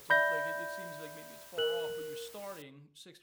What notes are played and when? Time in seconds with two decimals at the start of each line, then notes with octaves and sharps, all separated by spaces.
0.10 D5 E5 B5 G6 A#6
1.58 A#4 F#6 F#7